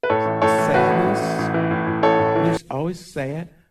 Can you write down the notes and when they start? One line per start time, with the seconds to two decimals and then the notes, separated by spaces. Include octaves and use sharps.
0.03 B4
0.10 A2 A4 C#5
0.25 A1
0.42 A2 A4 C#5
0.58 E3
0.74 A2 F#4 B4
0.90 A1
1.06 A1
1.22 A1
1.38 A1
1.54 E3
1.71 A2
1.87 A2
2.02 A1 A4 C#5
2.19 A2
2.35 E3